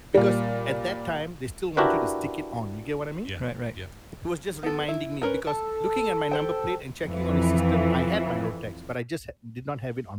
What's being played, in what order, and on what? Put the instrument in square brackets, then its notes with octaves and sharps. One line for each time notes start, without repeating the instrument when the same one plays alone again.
[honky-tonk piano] A#2 G3
[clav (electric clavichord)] D4 E4 F#4 G4 A#4 B4
[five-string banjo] B3 A4
E4
C#4 A#4 B4
[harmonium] A4 [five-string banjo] A5
[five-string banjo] G4 C5 G5
[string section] F2 E3